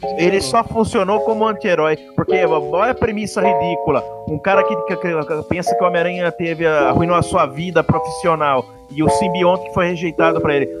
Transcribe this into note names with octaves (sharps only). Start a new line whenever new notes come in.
G#4 C#5 E5 G5
G#4 C#5 E5 G#5
F#4 A4 D5 F#5
A4 C#5 F5 A#5
A4 C#5 E5 A5 D6
A#4 D5 F5
E4 G#4 C5 F5 G#5
B4 D#5 G5 B5
A4 C#5 F5 A5
E4 G#4 B4 D5